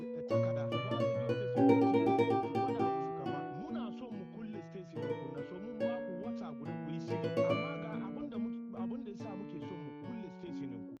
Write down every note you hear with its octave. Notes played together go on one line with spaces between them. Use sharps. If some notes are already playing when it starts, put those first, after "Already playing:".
Already playing: A#3 B4
A#2 C#5
B2 D5
D5
C#5
B2
B4
C#4 G4
A#4
G4
A#4
E4
G4
A#4
G4
C#3 A#4
G4
A#4
E3 G4
D4 F#4
A#3
E3
E3
D3 A#4
B4
A#4
D3 B4
A#3 C#5
A#3
E3
E3 A#4
B4
C#5
D3 D5
A#3
A#3
A#3
D3
D3
F#3
C#4